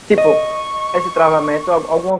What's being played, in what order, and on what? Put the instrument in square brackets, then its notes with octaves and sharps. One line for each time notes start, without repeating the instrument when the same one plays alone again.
[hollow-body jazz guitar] D#5 [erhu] C#6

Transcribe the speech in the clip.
Tipo, esse travamento, alguma